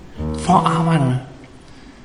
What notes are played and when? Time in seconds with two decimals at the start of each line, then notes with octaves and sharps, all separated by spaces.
0.17 D#2
0.52 E3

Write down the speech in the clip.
for arbejderne.